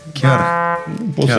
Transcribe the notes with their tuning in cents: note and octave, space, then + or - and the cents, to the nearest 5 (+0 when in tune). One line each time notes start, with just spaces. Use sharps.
F3 -40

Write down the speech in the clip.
Chiar? Nu pot Chiar.